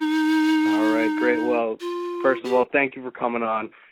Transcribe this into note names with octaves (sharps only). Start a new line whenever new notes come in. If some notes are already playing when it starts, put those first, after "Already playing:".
Already playing: D#4
F4
G4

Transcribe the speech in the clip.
All right, great. Well, first of all, thank you for coming on.